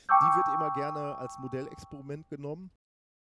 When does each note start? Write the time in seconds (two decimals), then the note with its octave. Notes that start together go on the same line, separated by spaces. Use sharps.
0.09 G5 A5 C#6 D6 E6 G6